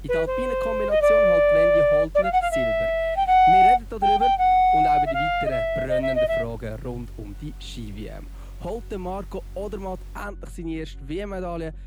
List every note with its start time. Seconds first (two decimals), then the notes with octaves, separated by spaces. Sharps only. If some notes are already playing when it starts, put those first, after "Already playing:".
0.08 B4
0.26 C5
0.91 D#5
1.01 D5
2.15 D5
2.23 F5
2.32 F#5
2.42 F5
2.51 E5
3.16 G5
3.26 F#5
4.02 G5
4.20 G5
4.38 F#5
5.06 E5
5.13 F5
5.45 D#5
5.50 E5
5.89 D#5
6.02 E5
6.15 D#5
6.28 E5